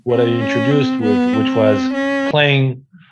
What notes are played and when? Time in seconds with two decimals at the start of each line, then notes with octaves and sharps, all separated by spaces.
0.11 C4
0.41 C#4
0.71 C4
1.02 B3
1.33 C4
1.93 C#4